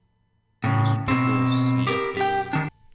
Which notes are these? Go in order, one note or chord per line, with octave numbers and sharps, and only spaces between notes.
A2 C#3
B2 C4
G4 A#4
G4 G5
D#3 D4